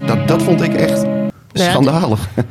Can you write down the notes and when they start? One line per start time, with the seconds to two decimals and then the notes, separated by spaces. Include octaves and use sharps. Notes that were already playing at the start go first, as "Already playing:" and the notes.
Already playing: C#3 E3 G#3
0.29 E4
0.74 C#4